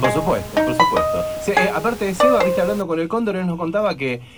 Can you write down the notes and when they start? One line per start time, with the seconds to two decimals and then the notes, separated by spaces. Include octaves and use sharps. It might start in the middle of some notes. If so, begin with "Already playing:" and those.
0.04 G#3
0.57 D#4
0.80 B5
0.96 D#5
1.57 G#4
2.20 D5
2.40 C5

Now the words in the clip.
Por supuesto, por supuesto. Se- eh, aparte de Seba, viste, hablando con el Cóndor, él nos contaba que